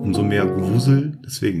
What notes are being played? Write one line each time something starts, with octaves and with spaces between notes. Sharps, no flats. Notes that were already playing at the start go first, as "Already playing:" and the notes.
Already playing: C#3 A#3
C#3 F4
F#2 F#4
F3